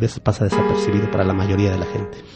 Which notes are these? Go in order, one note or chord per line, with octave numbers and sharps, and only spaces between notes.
G3 A#3 G#4 B5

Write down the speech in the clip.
veces pasa desapercibido para la mayoría de la gente.